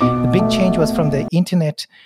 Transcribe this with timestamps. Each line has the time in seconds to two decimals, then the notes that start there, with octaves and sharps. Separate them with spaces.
0.01 B2 D6
0.39 A3
0.78 A3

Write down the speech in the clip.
The big change was from the internet